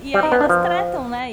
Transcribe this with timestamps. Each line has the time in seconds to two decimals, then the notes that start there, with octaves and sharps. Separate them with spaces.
0.14 G3
0.23 D#4
0.32 B3
0.41 D4
0.49 F3